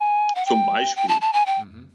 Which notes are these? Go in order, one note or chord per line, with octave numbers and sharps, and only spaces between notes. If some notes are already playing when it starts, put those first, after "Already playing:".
Already playing: G#5
F#5
G5
G5
A5
A5
G#5
G5